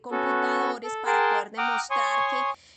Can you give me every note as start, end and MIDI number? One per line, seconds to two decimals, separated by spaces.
0.11 0.70 59
0.11 0.70 61
0.11 0.70 66
0.11 0.70 69
0.84 1.03 69
1.06 1.38 68
1.06 1.38 70
1.06 1.38 78
1.06 1.38 79
1.06 1.38 81
1.06 1.38 84
1.58 1.79 78
1.58 1.79 79
1.58 1.79 82
1.58 1.79 86
1.58 1.79 87
1.58 1.79 89
1.91 2.50 73
1.91 2.50 80
1.91 2.50 84
1.91 2.50 85
1.91 2.50 87